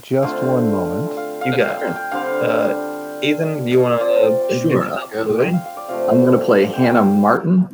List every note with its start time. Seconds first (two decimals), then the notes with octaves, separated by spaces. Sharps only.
0.22 D3 A3 C4 F4 F5
1.17 F5
1.41 F5
1.64 G5
1.80 G5
1.96 G5
2.11 D3 G3 C4 F5
4.00 F3 C4 F4 D5
4.23 G5
4.41 G5
5.42 G5
5.54 F5
5.65 F5
5.77 D5
5.88 C3 F3 A3 F5
6.73 G5
6.83 F5